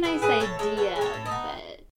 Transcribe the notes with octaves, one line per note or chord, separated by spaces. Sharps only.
B3 E4 G#4
A2 G#4 B4
A2 A4 C#5
G#3 A4 C#5
B3 A4 C#5
G#3
A4 C#5
A2
D#4
B3